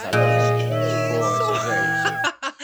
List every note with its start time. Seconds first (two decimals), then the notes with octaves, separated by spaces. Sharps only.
0.13 A#2 G#4 D#5
0.70 D#3 C#5 E5
1.20 D6
1.69 E3 G5 G#6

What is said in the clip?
Exatamente. Que isso? Poxa, gente.